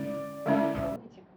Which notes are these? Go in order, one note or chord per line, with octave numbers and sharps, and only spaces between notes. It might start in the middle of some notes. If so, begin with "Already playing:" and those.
Already playing: D3 G#3 C#4 E4 D5
D3 G#3 C#4 E4 E5